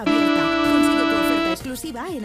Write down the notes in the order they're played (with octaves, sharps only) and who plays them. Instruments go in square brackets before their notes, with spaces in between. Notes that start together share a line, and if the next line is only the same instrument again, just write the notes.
[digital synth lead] D4 [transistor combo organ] E4